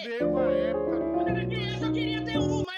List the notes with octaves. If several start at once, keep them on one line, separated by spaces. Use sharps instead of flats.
D2 D3 F3 D5
C5
C#5
G#4
E4
E4
F4
B1 B2
D#4
E2 B2 D4